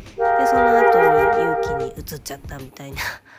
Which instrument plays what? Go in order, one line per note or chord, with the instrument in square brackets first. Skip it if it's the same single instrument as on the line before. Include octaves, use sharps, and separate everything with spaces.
[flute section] G4 G#4 A#4 F5